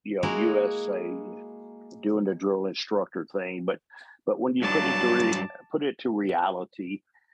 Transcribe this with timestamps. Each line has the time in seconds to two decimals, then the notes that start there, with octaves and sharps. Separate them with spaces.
0.23 G#3 A#3 E4 F#4 G#4 A#4
4.62 G2 F#3 A5 D6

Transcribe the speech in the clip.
You know, USA doing the drill instructor thing, but but when you put it to re- put it to reality,